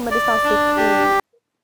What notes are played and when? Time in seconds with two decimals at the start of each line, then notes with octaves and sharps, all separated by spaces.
0.11 D5
0.44 D4
0.77 G4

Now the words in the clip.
med distansritt i